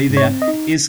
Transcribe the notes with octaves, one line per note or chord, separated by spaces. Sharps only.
G#2
C#5
C4
D#5
D#4